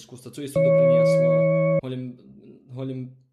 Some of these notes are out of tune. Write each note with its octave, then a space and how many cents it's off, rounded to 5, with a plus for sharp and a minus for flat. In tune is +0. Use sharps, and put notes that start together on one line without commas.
E3 -30 C#5 +0